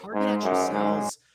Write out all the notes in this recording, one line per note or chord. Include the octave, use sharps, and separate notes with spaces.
G#2
F#2
G#2